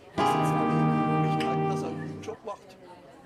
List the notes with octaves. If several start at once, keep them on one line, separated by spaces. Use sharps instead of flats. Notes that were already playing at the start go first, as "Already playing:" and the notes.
G2 C3 D#3 A#3 E4 F4 G4 G#4